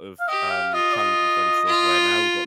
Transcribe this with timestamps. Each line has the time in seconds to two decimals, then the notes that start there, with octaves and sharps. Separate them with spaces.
0.20 F5
0.28 G4 D#5
0.51 F5
0.74 F4 D#5
0.93 D5
0.97 D#5
1.66 F4